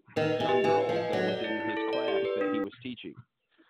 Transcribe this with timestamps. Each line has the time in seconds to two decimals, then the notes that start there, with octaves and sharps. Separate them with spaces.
0.16 D#3 B4
0.32 D#5
0.40 E3
0.49 G4
0.64 E3 G#5
0.81 B4
0.89 F3
0.96 D#5
1.12 F#3 A4
1.28 D5
1.44 E4
1.60 E4
1.77 A4
1.93 D5
2.08 G4
2.25 B4
2.41 D4